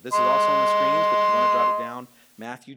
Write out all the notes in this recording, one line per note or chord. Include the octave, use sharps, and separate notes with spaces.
D#5 C6